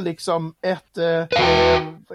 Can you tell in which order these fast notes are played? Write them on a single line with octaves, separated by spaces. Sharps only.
B4 F5 F#4 G5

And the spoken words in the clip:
liksom ett eh, eh,